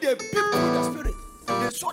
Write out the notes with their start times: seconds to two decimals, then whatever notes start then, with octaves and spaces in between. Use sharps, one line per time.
0.20 A4
0.36 G#4
0.52 A2 E3 G3 B3 D5
1.48 A#2 G3 D5